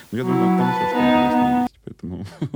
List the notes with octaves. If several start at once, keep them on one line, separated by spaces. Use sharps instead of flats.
F#3 E4
B4 A5
B3 D#4
B3